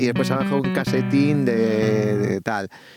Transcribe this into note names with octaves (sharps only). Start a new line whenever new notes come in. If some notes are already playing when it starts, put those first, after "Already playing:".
Already playing: B2
F#3
G3
F#3
B2 G3
B2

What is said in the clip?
y después abajo un casetín de, de tal.